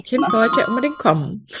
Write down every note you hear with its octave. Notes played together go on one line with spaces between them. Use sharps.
C#6
D#6
F6
C6